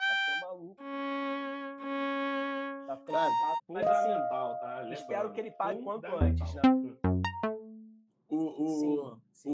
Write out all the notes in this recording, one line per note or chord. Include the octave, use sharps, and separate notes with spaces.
G5
C#4
C#4
A#5
D#5 F5
E2
C4
F#2
A#5
A3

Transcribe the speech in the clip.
Tá ficando maluco. Tá ficando Cara, Mas assim, tá? espero que ele pare quanto antes, né? O, o, sim, sim.